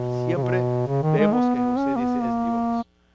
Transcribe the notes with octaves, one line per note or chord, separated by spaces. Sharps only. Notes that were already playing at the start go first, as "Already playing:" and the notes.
Already playing: B2
C#3
B2
C#3
D#3
G#3
B3
B3
C#4
A#3
B3
A#3